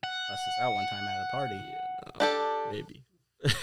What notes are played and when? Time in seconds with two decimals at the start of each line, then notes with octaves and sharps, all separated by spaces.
0.04 F#5
2.20 D4 G4 A4